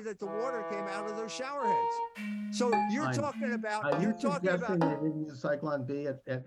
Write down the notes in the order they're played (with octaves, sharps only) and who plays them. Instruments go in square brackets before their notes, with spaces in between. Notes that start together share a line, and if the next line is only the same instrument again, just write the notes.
[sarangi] E3
A#4
[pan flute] G#3
[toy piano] G#5
[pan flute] A3
[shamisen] F3
C#4 D#4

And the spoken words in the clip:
that the water came out of those shower heads. So you're I'm, talking about. Are you're you talking about. They didn't use Zyklon B at, at